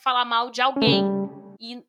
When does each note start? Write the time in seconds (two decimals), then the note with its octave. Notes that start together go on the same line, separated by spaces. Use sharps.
0.76 C#4
0.82 A3
0.87 C#3
0.92 G3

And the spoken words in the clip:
falar mal de alguém. E,